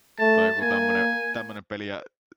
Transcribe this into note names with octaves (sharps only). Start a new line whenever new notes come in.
A3 A5
A#3 G#5